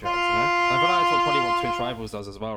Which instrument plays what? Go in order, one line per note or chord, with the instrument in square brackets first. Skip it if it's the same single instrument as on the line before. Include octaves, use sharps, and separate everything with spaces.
[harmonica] F4 C6